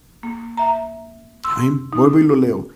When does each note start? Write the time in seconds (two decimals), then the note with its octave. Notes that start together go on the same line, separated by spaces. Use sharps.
0.23 A#3
0.57 E5 A#5
1.44 C6 E6
1.93 D#4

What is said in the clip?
Amén. Vuelvo y lo leo.